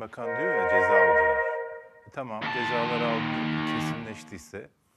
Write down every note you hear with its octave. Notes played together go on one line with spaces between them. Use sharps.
A#4 C5 D#5 F#5
D#2 A5